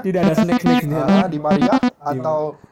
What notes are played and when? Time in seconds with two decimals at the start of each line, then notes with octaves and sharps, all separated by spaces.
0.23 G3
0.38 A3
0.52 B3
0.66 B3
1.08 G3
1.51 G3
1.61 B3
1.72 C4
1.83 B3